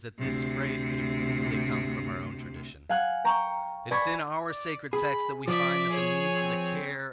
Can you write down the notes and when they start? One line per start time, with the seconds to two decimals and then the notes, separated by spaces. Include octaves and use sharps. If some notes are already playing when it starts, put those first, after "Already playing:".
0.18 D2 C3
2.89 F5 F#5 G#5 F#6
3.25 G5 A#5 C#6
3.91 D5 G#5 B5 C#6 G#6 A#6
4.50 D5
4.93 G#4 B5
5.48 F3 D5 E5 D6
5.89 G#4 C#5
6.36 C4